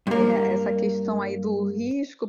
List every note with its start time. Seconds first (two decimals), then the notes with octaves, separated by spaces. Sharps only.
0.07 G2 A#3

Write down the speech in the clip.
É, essa questão aí do risco